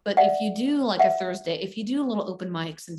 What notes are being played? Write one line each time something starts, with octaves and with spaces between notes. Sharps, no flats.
D5 E5 F#5
E5 F#5